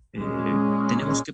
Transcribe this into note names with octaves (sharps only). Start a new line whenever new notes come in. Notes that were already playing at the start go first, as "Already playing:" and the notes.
A#2 G#3 C#4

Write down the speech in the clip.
Eh, tenemos que